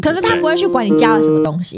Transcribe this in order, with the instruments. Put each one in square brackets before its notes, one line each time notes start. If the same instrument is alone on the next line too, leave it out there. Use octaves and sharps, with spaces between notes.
[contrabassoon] F3
D#3